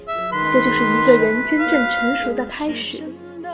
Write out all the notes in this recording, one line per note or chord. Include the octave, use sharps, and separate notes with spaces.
E5
D#3 B4 C6
F5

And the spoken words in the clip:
这就是一个人真正成熟的开始。